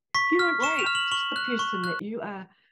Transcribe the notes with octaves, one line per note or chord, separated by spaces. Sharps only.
C#6 B6
F6
C#6 E7
F7
F6
F#7
C#6 F#7
F#6
C#6
F#6